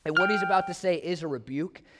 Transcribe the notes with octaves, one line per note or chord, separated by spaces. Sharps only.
G5 F6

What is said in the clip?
And what he's about to say is a rebuke.